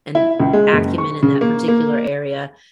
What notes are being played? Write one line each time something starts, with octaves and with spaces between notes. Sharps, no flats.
E4
C#2
G#3
F#1
C#6
C#3
A#3
A#3